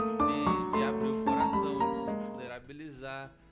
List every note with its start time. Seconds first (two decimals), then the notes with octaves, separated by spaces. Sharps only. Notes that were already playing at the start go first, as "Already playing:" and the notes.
Already playing: A3 A#3 D#6
0.19 D4 D6
0.46 F#3 C#6
0.73 A3 C6
1.01 A3
1.26 C#4 A5
1.40 A#5
1.53 G3 B5
1.80 A#3 A#5
2.08 G#3